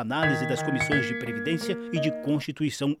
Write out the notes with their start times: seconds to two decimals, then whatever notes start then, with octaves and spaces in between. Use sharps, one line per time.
0.23 D#3 G#6 B6
0.57 D#3
0.80 C#7
0.91 A#3 G#6 B6
1.26 A#3
1.61 A#3
1.96 D#4